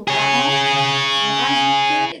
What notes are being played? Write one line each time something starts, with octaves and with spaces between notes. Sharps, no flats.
G#4 C#5